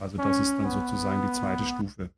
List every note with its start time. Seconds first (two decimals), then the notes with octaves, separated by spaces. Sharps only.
0.19 C#4
0.65 B3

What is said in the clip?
Also das ist dann sozusagen die zweite Stufe.